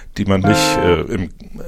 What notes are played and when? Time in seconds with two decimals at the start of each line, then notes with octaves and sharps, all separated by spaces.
0.44 D#3 C4 A4 F5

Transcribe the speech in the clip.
die man nicht äh, im, äh,